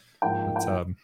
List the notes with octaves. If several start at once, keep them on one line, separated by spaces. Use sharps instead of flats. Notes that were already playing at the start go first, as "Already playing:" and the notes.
G#2 F3 A#3 D#4 G5
G5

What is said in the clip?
But um,